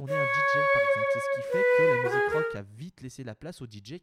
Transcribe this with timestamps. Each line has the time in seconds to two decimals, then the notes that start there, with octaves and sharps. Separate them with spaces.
0.09 C#5
1.50 B4
2.05 F#4
2.10 G#4
2.30 A#4